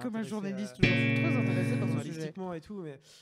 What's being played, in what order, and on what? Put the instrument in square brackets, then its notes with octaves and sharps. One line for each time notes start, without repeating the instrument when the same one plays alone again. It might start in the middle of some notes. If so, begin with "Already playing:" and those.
[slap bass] A#2 C#3